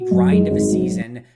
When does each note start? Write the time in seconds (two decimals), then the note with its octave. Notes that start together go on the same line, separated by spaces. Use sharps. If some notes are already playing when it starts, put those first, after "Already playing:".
Already playing: F#4
0.11 F#2
0.32 G#3
0.51 G#1
0.72 F#3